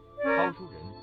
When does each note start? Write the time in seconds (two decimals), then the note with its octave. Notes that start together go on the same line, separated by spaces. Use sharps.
0.17 D5
0.21 C#4
0.25 A#4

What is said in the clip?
抄书人